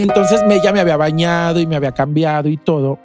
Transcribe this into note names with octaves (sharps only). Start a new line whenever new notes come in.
D#5 F#5